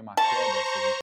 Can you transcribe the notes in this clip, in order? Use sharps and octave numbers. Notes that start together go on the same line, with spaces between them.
C5 A5 A#5 C#6